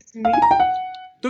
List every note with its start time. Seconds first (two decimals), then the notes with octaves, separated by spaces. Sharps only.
0.25 F5
0.33 G#5
0.42 A#5
0.51 G5
0.60 F#5